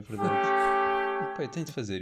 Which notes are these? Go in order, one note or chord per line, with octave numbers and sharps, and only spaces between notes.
A3 C#4 G4